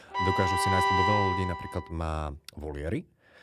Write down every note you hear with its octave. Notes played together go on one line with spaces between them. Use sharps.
G4 B5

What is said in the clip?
Dokážu si nájsť, lebo veľa ľudí napríklad má voliery,